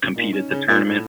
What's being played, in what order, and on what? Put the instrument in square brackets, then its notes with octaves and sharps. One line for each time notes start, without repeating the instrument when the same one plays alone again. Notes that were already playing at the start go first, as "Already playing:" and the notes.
[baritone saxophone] A#2 [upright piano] D#4
[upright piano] C#4
[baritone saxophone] C#3 [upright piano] C#4
[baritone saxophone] A#2 [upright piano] F4
[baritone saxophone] A2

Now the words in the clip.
compete at the tournament,